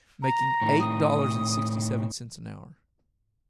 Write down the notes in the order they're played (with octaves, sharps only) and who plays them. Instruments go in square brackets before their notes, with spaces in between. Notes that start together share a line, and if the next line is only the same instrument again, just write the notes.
[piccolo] A#5
[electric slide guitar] A2 D#3
[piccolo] D#6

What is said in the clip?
making $8.67 an hour.